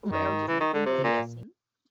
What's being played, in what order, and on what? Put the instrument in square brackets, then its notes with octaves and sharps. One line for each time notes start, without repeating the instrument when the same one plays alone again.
[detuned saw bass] F#2 [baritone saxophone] D#3
[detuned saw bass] G#2
[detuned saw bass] C#3 [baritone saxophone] E3
[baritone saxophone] D#3
[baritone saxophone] D3 [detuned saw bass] G#3
[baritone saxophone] C3
[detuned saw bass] C#3
[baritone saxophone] A#2
[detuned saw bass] A2
A#2